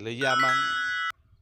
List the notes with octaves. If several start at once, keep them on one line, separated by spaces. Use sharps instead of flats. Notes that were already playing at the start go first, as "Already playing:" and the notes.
F#6
E6
B6
G#6